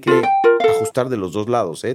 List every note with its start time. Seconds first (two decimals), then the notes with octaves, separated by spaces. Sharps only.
0.07 F4 A4
0.23 G5
0.44 F4 A#4
0.60 A4 F5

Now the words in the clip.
que ajustar de los dos lados, ¿eh?